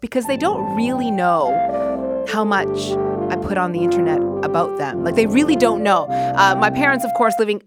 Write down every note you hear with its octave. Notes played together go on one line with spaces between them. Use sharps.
A1 G2 G3 C4 A5
A5
G5
C2 C3 A3 C4 F5
D5
C5
A4
G1 G2 D3 A3 D4 G4
G4
F4
D4
G1 G2 G3 C4 F4
G4
G1 F2 C3 A3 F4
D4
F4
D5
C2 C3 A3 D4 F5
G5
G5
F5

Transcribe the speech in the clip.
because they don't really know how much I put on the internet about them. Like they really don't know. Uh, my parents, of course, living